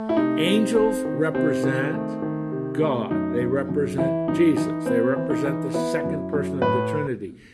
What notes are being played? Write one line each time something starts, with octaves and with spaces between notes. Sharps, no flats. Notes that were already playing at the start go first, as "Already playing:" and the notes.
Already playing: A3
E4
C3 D#4
C4
C4
D#3
C3 C4
D#3
A3
D#3
C3
A3
F#2 D#4
F#2
F#2
E3 E4
F#2 D#4
E3 D#4
B3 C4
E3
D#4
E3
B3 E4
F#2
F#2
A2 B4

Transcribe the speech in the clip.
Angels represent God. They represent Jesus. They represent the second person of the Trinity.